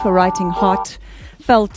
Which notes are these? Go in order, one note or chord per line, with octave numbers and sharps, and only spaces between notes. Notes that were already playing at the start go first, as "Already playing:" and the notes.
Already playing: G3 D4 G4
G3 D4 A#4 F5